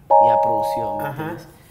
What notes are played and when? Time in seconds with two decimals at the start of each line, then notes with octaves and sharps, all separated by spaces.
0.10 C#5 D#5 G#5 A#5